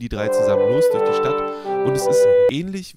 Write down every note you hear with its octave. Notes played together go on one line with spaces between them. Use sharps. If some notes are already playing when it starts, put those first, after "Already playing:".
D3 G3 C5
B4
D3 G3 A4
C3 G3 G4
B4